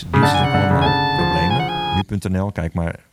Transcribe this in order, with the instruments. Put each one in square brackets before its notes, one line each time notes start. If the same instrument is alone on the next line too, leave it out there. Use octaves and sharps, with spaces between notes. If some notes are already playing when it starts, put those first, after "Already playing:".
[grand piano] C#3
[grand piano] D3 [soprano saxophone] A5
[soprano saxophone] G#5
[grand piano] C#3 [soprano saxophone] F#5
[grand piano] D3
C#3
[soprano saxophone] G#5
[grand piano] D3 [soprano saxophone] A5
[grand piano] F3
[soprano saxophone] G#5
F#5
G#5